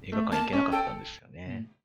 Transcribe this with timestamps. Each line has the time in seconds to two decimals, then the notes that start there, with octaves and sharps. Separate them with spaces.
0.12 A3
0.32 A#3 A5
0.53 C#4
0.72 A4 G5